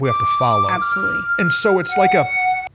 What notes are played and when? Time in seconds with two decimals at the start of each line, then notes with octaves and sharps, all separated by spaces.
0.03 D6
0.81 F6
1.90 F#5